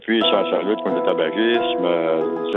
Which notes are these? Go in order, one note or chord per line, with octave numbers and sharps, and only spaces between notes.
F3 B3 E4 E5
F3 B3 E4
B3 E4 F4
B3 E4 G#4
G#4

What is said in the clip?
puis, sa, sa lutte contre le tabagisme, euh, ce